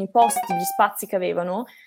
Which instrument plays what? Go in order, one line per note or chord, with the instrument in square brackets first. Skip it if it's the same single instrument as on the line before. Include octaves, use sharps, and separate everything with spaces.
[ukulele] G#5
C#5
F#5
A#5
G5